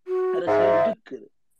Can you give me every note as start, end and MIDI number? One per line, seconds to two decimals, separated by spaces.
0.08 0.40 66
0.47 0.83 44
0.47 0.87 76